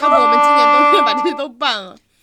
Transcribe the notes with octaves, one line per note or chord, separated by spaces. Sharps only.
D4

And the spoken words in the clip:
要不我们今年冬天把这些都办了？